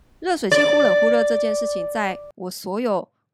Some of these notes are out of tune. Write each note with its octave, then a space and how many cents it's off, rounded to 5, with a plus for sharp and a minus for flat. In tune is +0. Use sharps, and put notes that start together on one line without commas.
D5 +0